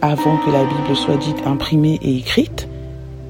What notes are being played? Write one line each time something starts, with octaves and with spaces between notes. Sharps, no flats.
B3 C4 D4 D#4 A#5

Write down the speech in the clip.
avant que la Bible soit dite imprimée et écrite,